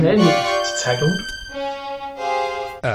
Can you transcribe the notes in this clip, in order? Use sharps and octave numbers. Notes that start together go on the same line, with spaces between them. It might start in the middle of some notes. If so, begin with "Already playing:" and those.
F4 G4 D5 C#6 F#6
G6
C#4
G4 G#4 C5 F5